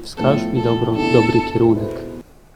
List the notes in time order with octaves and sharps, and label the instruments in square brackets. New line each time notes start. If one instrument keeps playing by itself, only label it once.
[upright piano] A2 F3 B3 [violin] A4
[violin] A4
[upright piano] E2 C3 E3 B3 D4 [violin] A4
[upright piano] B2 B3 E4 A4 C5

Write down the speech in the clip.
wskaż mi dobro, dobry kierunek.